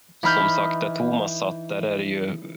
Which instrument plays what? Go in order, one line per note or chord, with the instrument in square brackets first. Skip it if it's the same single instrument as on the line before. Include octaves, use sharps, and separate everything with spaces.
[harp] E3 D#4 B5 F6 G6